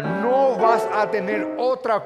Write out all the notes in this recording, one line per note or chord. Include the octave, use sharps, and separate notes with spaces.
G3 C#4 G6
F#2
F#4 A4 E5 A5
C3
D#4